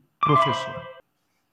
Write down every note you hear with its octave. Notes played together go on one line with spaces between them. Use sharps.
D6
C6
E5
B5
C5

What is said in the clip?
professor.